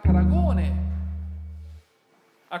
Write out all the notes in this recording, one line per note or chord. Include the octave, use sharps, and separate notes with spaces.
D#2 F#3